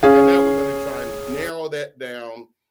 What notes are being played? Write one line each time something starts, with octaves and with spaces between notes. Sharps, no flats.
C#4 G#4 F5